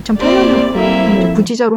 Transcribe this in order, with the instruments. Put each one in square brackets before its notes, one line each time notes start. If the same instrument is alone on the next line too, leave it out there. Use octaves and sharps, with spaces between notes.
[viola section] A#3 E4 G4 D5 [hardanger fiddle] C4
[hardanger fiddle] A#3 [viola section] C4 E4 A4 E5